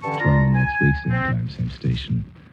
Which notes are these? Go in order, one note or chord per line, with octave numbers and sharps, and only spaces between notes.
G2 D3 E3 C#4 A5 C#6
D4 F4 A5 A#5
G#5
C4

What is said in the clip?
join me next week, same time, same station.